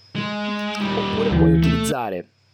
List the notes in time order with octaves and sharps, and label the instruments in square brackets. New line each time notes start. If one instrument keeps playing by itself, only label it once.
[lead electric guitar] G#3
D#2 G3
[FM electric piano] D2 E3
[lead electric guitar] A3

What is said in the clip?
Oppure puoi utilizzare